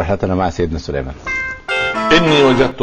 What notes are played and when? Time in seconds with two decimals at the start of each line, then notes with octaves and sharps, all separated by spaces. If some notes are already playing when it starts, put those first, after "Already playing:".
1.26 C5
1.68 G4 A4 C5 F5
1.94 A3 E4 E5
2.26 C#3 F3 F#3 C4 F4 A#5